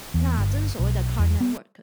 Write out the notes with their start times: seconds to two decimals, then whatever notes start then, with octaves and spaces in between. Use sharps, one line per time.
0.14 E2
0.38 G1
0.79 B1
1.19 E2
1.41 B3